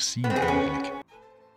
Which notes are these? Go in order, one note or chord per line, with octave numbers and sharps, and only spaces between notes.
B3
C4
G#4
B3
C#4